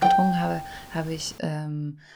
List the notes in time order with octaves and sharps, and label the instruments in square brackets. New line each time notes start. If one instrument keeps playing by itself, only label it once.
[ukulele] G5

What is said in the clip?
gedrungen habe, habe ich, ähm,